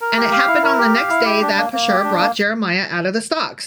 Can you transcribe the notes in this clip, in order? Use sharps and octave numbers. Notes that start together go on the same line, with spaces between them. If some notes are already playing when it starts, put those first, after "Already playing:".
A#4
G4
F5
E4
A#4
G4
F5
E4
G4
D4
A#3
A#3
G4
D4
A#3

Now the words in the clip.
And it happened on the next day that Pashur brought Jeremiah out of the stocks.